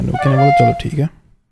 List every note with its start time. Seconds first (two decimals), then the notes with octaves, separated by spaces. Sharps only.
0.13 F#5
0.19 D5
0.25 C#5
0.31 D5
0.37 F5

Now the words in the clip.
नोकिया ने बोला चलो ठीक है।